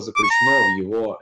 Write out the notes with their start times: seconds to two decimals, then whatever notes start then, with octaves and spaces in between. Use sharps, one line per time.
0.16 D6
0.23 C#6
0.30 A#5